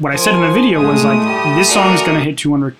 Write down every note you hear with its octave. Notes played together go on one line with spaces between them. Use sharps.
F3 A#4 G#5
A2 G#3 A3 D#6
G3 G4
F#4 A#4 D5 G#5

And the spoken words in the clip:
what I said in the video was like, "This song is gonna hit two hundred